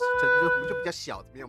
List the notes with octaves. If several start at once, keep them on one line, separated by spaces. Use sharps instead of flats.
B4